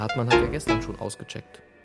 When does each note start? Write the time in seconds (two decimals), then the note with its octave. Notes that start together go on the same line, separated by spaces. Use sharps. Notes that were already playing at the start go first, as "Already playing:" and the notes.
0.09 F5
0.31 G#1 D2 F4 A#4 G#5 A5
0.67 G1 E4 G#5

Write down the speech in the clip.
Hartmann hat ja gestern schon ausgecheckt.